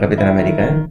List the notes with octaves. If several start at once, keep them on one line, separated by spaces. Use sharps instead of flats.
E4
D#3
D#3